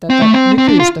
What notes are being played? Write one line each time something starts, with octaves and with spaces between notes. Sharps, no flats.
C4
A3
C4
C4
D4
F4